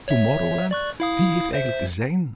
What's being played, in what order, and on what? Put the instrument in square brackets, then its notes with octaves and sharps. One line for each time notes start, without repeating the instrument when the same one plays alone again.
[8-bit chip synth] C#5 E5
D5 C#6 F#6
E4 F5 D#6
C5 E5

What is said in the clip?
Tomorrowland, die heeft eigenlijk zijn